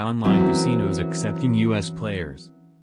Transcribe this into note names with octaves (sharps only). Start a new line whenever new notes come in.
E3 F#3 A#3 C4 C#4 E4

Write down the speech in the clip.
online casinos accepting U.S. players.